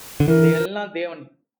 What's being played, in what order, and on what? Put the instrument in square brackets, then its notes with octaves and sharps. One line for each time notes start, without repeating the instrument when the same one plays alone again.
[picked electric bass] D3
[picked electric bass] E3 [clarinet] A#4